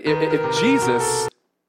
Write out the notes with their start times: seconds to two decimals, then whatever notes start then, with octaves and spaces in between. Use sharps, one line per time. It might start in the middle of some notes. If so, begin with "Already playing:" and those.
0.06 D#3 B4
0.31 A#4
0.44 C3
0.57 A#4
0.82 B2 A#4
1.00 A4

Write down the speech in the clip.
If Jesus,